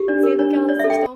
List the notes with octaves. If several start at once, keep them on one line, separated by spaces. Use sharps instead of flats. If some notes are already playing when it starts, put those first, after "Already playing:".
Already playing: G4
D4 D5
A#4
D4 C#5
D4
C#5 D5
A4 E5
G5